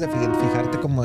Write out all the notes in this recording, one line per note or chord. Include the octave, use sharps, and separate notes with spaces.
D#4
F4
F#4
D#4
B3
F4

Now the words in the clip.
de fi- fijarte, como